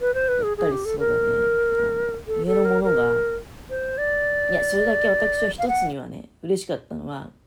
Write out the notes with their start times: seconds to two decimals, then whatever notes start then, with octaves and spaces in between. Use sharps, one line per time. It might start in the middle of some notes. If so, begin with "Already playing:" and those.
0.01 B4
0.14 C5
0.28 B4
0.43 G#4
0.57 G#4
0.71 G4
0.85 A4
0.99 A#4
2.28 A4
2.47 A4
2.65 A#4
2.84 A#4
3.70 C5
3.98 D5
5.58 F5
5.68 F#5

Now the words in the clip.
っぱりそうだね。あの家のものがいやそれだけ私は一つにはね嬉しかったのは